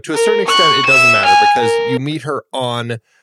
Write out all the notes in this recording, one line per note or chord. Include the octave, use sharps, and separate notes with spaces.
A#4
C#6 F#6
E5 E7
G#5 F6
A#4